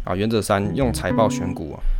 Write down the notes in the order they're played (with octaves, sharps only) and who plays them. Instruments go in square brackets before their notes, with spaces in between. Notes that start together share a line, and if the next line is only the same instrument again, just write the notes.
[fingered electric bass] E3
C2 D#3
[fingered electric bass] C#3 [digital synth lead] B3